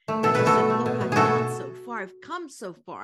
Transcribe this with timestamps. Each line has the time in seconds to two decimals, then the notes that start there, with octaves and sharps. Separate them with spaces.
0.08 A3
0.23 B2 A4
0.35 B2 B4
0.46 F#4 A4
0.55 A3
0.70 A3
0.86 B2
1.01 B2
1.12 A3 F#4 G#4 A4